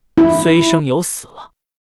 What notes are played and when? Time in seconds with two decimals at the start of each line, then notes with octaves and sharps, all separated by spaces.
0.18 E4